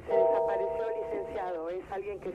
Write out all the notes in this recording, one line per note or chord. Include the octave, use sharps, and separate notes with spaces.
A#4 B4 E5 G5 A#5